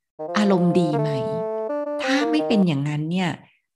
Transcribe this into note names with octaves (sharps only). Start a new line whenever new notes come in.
D#3
F3
A#3
A3
D4
D4
C4
A#3
D#3